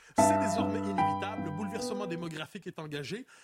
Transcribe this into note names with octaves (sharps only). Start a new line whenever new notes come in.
G2 E5 A5
G2
G2 G5 B5
G2
B3